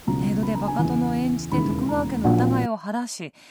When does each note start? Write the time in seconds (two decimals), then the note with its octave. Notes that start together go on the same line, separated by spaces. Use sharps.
0.07 C#2 B2 F#3 A#5
0.43 B5
0.55 A#5
0.67 G#5
0.79 E2 C#3 E3
1.51 E1 D#2 C#3 E3 B5
1.89 A#5
2.24 A#1 A#2 F#3 F#5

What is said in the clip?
冥土でバカ殿を演じて徳川家の疑いを晴らし